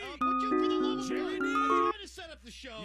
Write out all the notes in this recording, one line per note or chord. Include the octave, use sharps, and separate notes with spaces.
C4 D#6
D#4 F#4
C4
D#4 F#4
C#4 F6
D#6
F4 A4 C#6